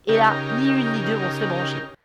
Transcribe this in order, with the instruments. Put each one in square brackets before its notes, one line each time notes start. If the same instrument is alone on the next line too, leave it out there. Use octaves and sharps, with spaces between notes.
[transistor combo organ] C#3 D#4 G4 A#4